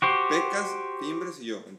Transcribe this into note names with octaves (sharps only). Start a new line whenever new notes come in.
F#4 G4 C5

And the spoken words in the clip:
Pecas, Fimbres y yo, en